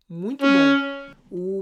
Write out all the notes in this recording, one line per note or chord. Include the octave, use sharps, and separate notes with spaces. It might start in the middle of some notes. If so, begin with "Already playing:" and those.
C#4